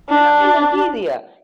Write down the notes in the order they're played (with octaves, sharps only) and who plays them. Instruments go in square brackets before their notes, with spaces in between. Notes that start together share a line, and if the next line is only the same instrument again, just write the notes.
[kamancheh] D4